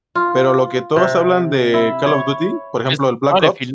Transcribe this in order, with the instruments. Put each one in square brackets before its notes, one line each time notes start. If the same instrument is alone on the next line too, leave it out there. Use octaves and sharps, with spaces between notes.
[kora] F4
C3
E4
C#5